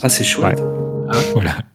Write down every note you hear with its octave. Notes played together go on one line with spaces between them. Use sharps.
G#3 D#5
D#2
A#4
C#3
A#4
D#2 G#4
D#2
G#3
G#3 A#4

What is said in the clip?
Ah, c'est chouette. Voilà.